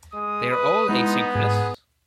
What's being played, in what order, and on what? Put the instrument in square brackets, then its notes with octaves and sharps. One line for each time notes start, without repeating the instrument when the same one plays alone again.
[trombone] G#3 [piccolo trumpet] D#6
[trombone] B4
[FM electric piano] G#3 E4 C6 [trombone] B3 [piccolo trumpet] D#4
[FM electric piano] G#2 [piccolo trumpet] G#4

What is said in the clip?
They are all asynchronous,